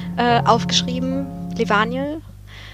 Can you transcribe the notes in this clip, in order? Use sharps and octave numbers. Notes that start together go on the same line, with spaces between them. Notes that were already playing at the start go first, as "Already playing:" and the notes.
Already playing: E2 C#3 F3
E2 C#3 F3
F3 G#3 C#4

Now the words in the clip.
aufgeschrieben, Levaniel,